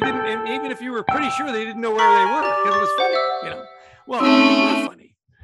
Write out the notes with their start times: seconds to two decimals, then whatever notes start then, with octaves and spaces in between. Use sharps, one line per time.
0.02 A4 G5 E6
1.09 G5 E6
1.99 A#4 C#6 B6 F#7
2.26 G#5
2.43 G4 D5 A6
2.71 C#6 A6
2.98 C5 F#5
3.13 E5 E6
4.20 A3 C4 C#4 D#4 E6